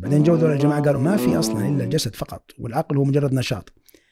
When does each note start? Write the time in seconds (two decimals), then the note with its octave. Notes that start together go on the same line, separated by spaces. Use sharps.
0.04 F#2
0.18 A2
0.32 B2
0.45 C#3
0.59 D3
0.86 C#3
1.06 A2
1.14 B2
1.28 A2
1.42 A2
1.55 G2
1.69 F#2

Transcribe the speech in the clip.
بعدين جو ذول الجماعة قالوا ما في أصلا إلا الجسد فقط والعقل هو مجرد نشاط.